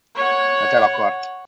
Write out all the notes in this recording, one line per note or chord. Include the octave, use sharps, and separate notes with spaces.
C#5 F#5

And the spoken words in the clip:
mert el akart